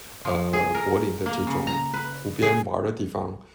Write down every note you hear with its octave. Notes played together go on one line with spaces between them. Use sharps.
F3
G#4
A#4
A#3
C#3
A#5
B4
G#4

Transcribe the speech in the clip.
呃，柏林的这种湖边玩的地方